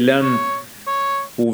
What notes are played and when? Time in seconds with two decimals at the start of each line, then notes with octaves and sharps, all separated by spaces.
0.22 C#5
0.87 C#5